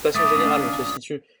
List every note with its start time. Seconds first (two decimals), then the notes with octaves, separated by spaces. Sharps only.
0.15 A3 B3 E5 D6 D#6 A6
0.36 C#4 D4 F4 D#6